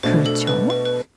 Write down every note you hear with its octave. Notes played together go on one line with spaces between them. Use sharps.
B2 A3 D4 C5
A4
B4
B4
B4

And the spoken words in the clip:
그렇죠.